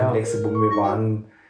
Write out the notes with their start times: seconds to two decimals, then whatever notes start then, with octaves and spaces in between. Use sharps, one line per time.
0.24 A#4
0.55 C#6
0.71 D#4 C#6 A#6
0.83 D4 F#4 C#5